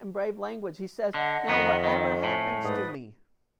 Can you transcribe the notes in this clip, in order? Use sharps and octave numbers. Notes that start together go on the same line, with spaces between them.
D3 D#5 F#5
F2 D#3 B3
D#3
A2 G#5
G#2 B4 D5 D#6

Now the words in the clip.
in brave language. He says, Now, whatever happens to me,